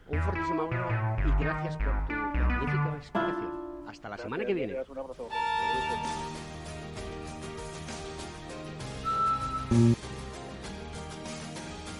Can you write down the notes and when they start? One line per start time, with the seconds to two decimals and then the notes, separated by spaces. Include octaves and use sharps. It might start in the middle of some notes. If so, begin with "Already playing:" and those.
0.13 E2
0.35 E4
0.72 B2
0.89 A2
1.18 G1
1.42 D#3
1.80 G#1
2.10 D4
2.34 B1
2.50 B3
2.67 D3
3.15 D4 E4 F4 E5
5.30 A#4 A5
9.04 E6
9.71 A#2